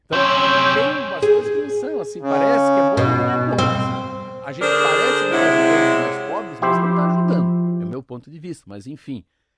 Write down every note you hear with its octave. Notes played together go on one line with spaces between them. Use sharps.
F#2 C3 C#4 C#5 G5 E6
G#4
C#3
B2
C4
D3 D4 G#4 A#4 C5
C3 F#3 G#3 E4
F3 E4 G4 C5